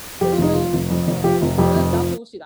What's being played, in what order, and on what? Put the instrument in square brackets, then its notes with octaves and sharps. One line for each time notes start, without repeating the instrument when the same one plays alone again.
[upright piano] F2 G4
F4
F1 D#4
F3 F4
F1
F2
F1
F3 G4
F1
F2 G4
F1
F3